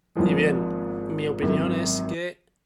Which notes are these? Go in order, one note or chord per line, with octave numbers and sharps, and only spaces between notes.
G#1 G#2 F3 G#3
G#1 F#2 D#3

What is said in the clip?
Y bien, mi opinión es que